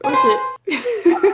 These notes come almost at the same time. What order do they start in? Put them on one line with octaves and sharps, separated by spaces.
G#5 B4 C5